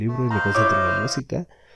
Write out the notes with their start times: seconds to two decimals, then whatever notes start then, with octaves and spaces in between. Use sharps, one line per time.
0.08 A3
0.30 C5 D#5 F5 A#5
0.55 E4 C#5 D6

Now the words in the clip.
libro y me concentro en la música